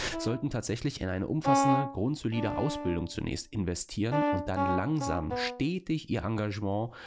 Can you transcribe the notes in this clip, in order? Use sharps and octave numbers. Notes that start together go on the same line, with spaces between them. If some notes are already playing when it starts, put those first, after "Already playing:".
E4
C#4
D4
D4
C#4
C#4
B3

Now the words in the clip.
sollten tatsächlich in eine umfassende, grundsolide Ausbildung zunächst investieren und dann langsam stetig ihr Engagement